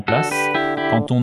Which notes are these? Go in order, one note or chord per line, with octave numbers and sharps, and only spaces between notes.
D3 F#4 A4
G4 B4
E4 G4
E4 G4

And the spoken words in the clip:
place. Canton